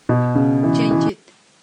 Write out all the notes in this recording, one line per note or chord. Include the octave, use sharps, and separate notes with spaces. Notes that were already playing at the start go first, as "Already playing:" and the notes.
B2
C#3
E3
E3